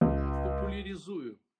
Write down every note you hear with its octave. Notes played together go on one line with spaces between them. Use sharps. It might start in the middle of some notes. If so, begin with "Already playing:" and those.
C#2